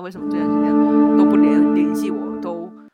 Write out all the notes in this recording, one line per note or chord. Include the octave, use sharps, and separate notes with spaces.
A3 D4